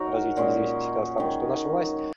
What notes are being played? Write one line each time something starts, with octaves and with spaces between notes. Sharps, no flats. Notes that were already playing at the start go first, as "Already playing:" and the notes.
Already playing: F#3 D#4 F#4 A#4
A#2 G#3 C#4
D#3 G#3 C#4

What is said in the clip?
развития независимости Казахстана, что наша власть,